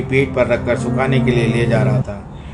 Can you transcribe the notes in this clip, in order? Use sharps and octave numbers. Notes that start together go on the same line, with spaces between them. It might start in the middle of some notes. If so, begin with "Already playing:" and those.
Already playing: F2 C3
G3
F2 C3
A#3
D2 C3 A#3
C2 C3